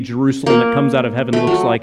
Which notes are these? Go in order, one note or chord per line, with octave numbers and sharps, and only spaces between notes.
A#3
A3
F#3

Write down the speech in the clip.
Jerusalem, that comes out of heaven looks like.